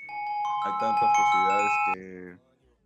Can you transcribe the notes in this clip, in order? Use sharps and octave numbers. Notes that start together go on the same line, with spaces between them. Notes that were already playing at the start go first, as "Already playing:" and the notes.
Already playing: C#7
G#5
G#5
C6
E6
G#5
G#5
C6 C#7
E6
G#5 E7
D#7
G#5 E7